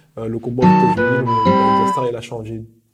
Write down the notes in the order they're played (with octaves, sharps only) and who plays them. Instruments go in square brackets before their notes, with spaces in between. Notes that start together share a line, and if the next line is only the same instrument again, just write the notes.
[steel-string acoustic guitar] D#3 F#3 [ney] A5
[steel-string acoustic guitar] A#2 [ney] B4
[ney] B5
[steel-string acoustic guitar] G3 C4